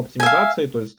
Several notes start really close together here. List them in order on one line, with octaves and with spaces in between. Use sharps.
G#5 E5 F5